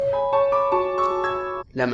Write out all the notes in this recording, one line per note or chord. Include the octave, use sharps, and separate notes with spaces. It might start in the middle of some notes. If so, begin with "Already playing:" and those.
Already playing: C#5
G#5 B5
C#5 A5 C#6
B5 D6
F#4 A5 C#6
C#6 E6
F#4
E6 G#6